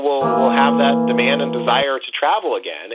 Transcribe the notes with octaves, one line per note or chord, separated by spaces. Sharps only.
E3 A#3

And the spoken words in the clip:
will, will have that demand and desire to travel again.